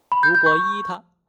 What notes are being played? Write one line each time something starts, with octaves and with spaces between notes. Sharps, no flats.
B5
G6
G6
C#6